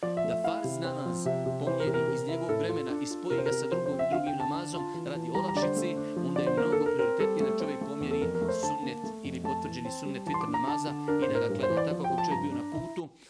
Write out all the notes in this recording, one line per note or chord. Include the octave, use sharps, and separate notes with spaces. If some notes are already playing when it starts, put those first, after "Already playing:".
F3 D5
E5
A3
E5
E4 F5
C3
C4
F3
C3 E5
C3
E3 C5
A#4
C3
A#4
C3
E4
A2 A4
F4
D4
F4
C3 A#4
C5
A#4
C3
F3 C5
C5
C4
E5
D3 F5
G5
D3
A5
D4
F4
E3
E3
G3 A#5
A#5
D3 D5
C5
A3
D4
F3
D3 D5
C5
A#3 A#4
A4
D4
A#4
C4 A#4
G3 A4
A3
C4
A3
E2
A4
F2 A#4
A#4
A3
C5
D3 A5
A#3
A3
F2
A3 A5
E3
C4
G3
E3 A5
C6
D6
D4
A#5
D3 A5
D3
D4 A#4
C5
A2
A#4
G2 A#4
C5
E3
D5
F3
G5
F3
A5
G2 A#5
D4
E4